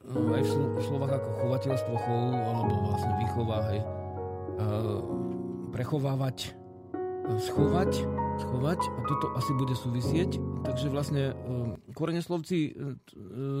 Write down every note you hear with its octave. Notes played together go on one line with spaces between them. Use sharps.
G#2 D#3 A#3 B4
A#4
G#4
A#4
B4
C#5
C#5
D#5
G#5
F#5
F#5
A#5
F#2 C#3 G#3 G#5
G#5
F#5
G#5
G#5
C#5
D#5
A#4
F#4
F4
B2 F#3 C#4 F4
F#4
F#4
F2 C#3 G#3 G#4
B4
A#5
B5
D#6
C#6
C#6
F2 C#3 F#3 A#3
D#5